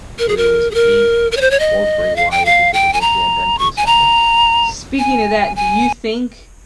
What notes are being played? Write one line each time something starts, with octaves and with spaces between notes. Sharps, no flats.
A#4
G#4
A#4
G#4
A#4
A#4
C#5
C5
C#5
D#5
F5
G5
F5
G5
G#5
A#5
C#6
G#5
A#5
G#5
G#5